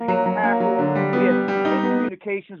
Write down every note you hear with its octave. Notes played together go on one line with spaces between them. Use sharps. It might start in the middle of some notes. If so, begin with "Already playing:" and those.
Already playing: A#3
F#3
F#3
A#3
F#3
D3
G3
B3
G3
G3
D#4
B3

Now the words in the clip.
We didn't tackle. We had miscommunications.